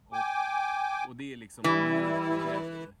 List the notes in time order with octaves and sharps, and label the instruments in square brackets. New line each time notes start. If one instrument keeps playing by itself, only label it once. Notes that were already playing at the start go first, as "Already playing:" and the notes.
[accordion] G5 G#5 D6
[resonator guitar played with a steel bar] E3 [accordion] G3 E4